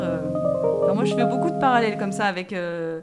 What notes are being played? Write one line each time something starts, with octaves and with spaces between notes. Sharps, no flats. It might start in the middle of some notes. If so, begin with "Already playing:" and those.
Already playing: F2 C3 F3 C4 D#4 C5 D#5
D#5
D5
C5
A#4
G#4
D5
D#3 G3 C4
G#4
D#5
F5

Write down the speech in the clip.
euh, Enfin, moi, je fais beaucoup de parallèles comme ça avec,